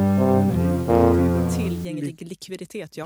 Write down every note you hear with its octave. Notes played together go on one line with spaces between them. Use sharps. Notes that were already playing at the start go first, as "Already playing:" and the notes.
Already playing: G2 G3
C3
F2 F3
F2 A#2 F3